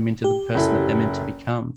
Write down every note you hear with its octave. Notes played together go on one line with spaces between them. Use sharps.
G4
F#1 E4 A4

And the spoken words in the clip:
them into the person that they're meant to become.